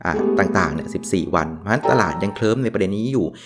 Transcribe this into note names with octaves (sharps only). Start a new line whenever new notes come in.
G#3 A3 B3 G4
A4 G5 A#5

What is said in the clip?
ต่างๆเนี่ย14วัน เพราะฉะนั้นตลาดยังเคลิ้มในประเด็นนี้อยู่